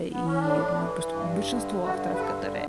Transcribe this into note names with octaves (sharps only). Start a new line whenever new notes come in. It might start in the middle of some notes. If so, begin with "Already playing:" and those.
B3
C#4
A2 D4
E3
G2
D3
G2 F#4
B4
D3 A4